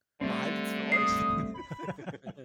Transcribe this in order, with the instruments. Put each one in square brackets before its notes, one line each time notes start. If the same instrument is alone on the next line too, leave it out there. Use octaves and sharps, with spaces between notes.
[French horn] D3 [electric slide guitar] G3 A3 C4
[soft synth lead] D#6 [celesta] C7
[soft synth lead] B5